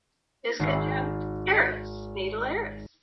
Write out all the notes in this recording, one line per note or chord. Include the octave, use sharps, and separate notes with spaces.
G#1 C7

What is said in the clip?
is Is on- conjunct Eris, natal Eris.